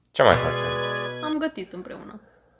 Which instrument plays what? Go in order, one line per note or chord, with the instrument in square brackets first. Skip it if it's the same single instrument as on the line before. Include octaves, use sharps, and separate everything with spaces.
[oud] B2 [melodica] G#3 D5 [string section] B4 G#6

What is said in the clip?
Ce mai facem? Am gătit împreună.